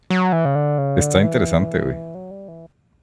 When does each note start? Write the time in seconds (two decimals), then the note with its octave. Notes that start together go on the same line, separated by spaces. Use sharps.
0.10 F#3
0.32 E3
0.45 C#3
0.55 D3
0.78 C#3
1.01 D3
1.23 E3
2.15 F#3
2.31 G3
2.48 E3